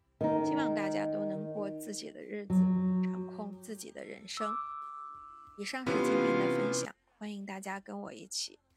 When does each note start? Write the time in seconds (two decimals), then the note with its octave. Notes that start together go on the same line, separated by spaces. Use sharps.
0.21 D#3 D#4
2.50 F#3
4.37 D6 E6
5.86 C3 E3 B3 C#4 F4